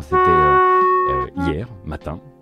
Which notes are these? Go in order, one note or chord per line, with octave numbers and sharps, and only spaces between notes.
F#4
C#4